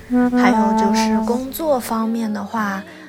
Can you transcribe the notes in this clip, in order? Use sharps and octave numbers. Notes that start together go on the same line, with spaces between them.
B3
B3
A3